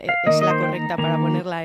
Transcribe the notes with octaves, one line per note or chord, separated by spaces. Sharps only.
F5
D#3 A#3 D#5
D#5
C5
G5
A#5
D#3 A#3 A#5